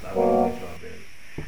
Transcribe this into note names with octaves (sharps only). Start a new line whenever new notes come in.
B2 F#3 A#3